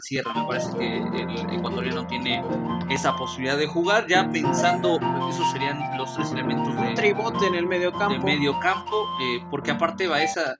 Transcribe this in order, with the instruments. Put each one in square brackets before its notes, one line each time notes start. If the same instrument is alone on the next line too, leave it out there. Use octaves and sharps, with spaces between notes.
[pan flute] C6
[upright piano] D#3 G3 [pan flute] A#5
[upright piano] C3 F3 [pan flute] D#5
[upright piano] G2 C3
[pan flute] A#4
[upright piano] F2 A#2
[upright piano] F2 [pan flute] G4
[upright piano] G2
[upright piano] F2 [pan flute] G4
[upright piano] G2
[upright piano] F2 [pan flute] A#4
[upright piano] G2
[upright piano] F2 [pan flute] F4
[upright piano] G2
[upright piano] F2 [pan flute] G4
[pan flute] G4
A#4
[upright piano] G2 [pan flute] A#5
[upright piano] C3 F3 [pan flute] F5
[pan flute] A#4
[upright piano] A#2 D#3 [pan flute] C5
[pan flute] A#5
[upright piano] F2 [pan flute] C6
[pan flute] A#5
C6
A#5
[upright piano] A#2 D#3
[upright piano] C3 F3 [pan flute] A#5
[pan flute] D#5
F5
D#5
[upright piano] C3 F3 [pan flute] A#5
[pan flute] C6
A#5
A#5
G5
G5
A#5
[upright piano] D#3 [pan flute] C6
[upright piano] C3
A#2 D#3
[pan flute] A#5
[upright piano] G2 C3 [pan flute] G5
[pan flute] F5
G5
[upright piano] F2
[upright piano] G2 [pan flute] C6
[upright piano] F2 [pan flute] C6
[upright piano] G2
F2
[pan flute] A#5
C6
A#5
C6
[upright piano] A#2
G2
[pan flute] G5